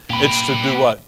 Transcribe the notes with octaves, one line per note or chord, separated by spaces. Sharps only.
A#2 G4 B4 B5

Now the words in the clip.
It's to do what?